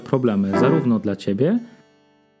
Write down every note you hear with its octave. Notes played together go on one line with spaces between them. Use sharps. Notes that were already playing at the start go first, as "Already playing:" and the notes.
C3 E3 G3 E4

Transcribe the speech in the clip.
problemy zarówno dla ciebie,